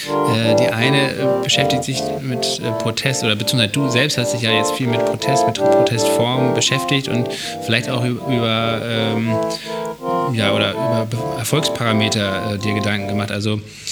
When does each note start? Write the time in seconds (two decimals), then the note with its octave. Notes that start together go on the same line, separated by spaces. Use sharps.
0.03 D3 G3 D4 F4 A#4
0.39 A2 E3 G3 D4
0.76 D3 A3 E4 G4
1.14 A#2 G3 C4 G4
1.50 F2 D3 G3 A#3
1.87 E2 D3 F3 A3
2.24 C3 F3 A3
2.60 A#2 A3 E4 A4
2.97 F3 A#3 D4 A4
3.35 A#2 G3 D4
3.71 E3 A3 D4 F4 A#4
4.08 A#2 G3 D4
4.45 F3 A#3 D4 F4 A4
4.81 A#2 A3 D4 G4 A#4
5.19 F3 A#3 E4 A4
5.56 A2 G3 D4 G4
5.92 A2 G3 D4 A4
6.30 E3 A3 D4 G4 A#4
6.67 F3 C4 F4
7.03 C3 E3 A3 D4 G4
7.39 G2 E3 A#3
7.76 D3 F3 A3 D4
8.14 E2 C3 G3 A#3 E4
8.50 E2 D3 G3
8.88 D3 F3 C4 G4 A#4
9.24 E3 A3 E4
9.61 E3 A3 E4 A#4
9.98 F3 C4 F4 A#4
10.35 E3 G3 C4
10.71 A#2 A3 E4 A4
11.08 D2 D3 F3 A3 E4
11.46 A#2 G3 C4 E4 A4
11.83 F3 A3 C4 E4 G4
12.19 F2 E3 A#3 F4
12.56 C3 F3 C4 F4
12.93 E2 C3 G3 A#3